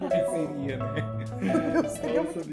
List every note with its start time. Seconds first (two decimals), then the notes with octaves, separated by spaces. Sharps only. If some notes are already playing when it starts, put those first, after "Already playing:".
0.11 F#3 C#5 E5
0.28 B3
0.45 F#3
0.63 A2
0.80 A2 C#5 E5
0.97 A2
1.14 A2
1.32 B3
1.48 A2 E5 G5
1.67 A2
1.84 A2 D5
1.95 E5
2.01 F#3
2.08 B4 D5
2.18 F#3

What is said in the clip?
Ai, BBB. seria, né? Seria Nossa, muito